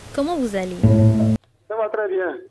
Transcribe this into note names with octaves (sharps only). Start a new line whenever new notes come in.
A2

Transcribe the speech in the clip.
Comment vous allez? Ça va très bien.